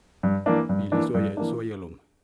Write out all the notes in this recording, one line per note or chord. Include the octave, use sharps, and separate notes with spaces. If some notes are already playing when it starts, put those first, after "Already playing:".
G2
E3 A#3 D4
G2
E3 A#3 D4
G2
E3 A#3 D4